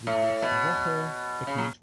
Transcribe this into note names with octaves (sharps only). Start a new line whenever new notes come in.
A2
B2
C#3
F#3